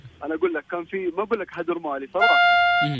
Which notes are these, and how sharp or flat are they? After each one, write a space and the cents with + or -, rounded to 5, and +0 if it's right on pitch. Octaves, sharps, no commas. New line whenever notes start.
F5 +10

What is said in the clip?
أنا أقول لك كان في ما أقول لك هدر مالي صراحة.